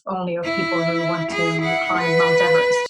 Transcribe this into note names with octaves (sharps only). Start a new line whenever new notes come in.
E4
G#4
E4 F#5
B4